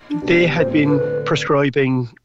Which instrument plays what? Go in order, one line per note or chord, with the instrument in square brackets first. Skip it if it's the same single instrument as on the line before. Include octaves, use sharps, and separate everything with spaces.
[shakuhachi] D4
[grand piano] C2 B2 B3 D4 G4
[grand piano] A2 F3 C4 [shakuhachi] C5
[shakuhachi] A4
[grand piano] D3 [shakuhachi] B4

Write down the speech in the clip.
they had been prescribing